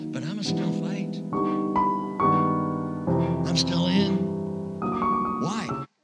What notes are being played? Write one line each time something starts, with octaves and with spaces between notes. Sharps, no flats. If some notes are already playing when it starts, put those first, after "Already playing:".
Already playing: D#3 F#3 A#3 D#4
G#2 E3 G3 B3 D4
D3 G3 B3 D#4 C#6
B5
G2 D#3 G#3 B3 D4 C#6
F2 C3 E3
G2 E3 G3
D3 F#3 A#3 D#6
D6
C#6
D6
D#6
C#3 E6